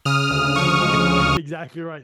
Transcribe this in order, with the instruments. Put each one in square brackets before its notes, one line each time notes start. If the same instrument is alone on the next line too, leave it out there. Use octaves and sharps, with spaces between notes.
[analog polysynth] C#3 D#6 F6
D2
F3 C#6 D#6
G#3
C#3